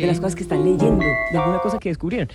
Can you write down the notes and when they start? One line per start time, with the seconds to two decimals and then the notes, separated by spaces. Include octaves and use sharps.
0.04 E3 F4
0.51 C#4 D4 F4 F#4
0.78 D3 E3 C#4 D#4 G4
0.99 E5 C#6 B6 C7
1.34 C5 F5 F#5 A#5 C#6 D6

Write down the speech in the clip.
de las cosas que están leyendo, de alguna cosa que descubrieron.